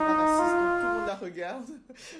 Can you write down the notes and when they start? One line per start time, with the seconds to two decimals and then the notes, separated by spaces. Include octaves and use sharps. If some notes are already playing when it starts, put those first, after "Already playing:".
Already playing: D#4
0.39 F4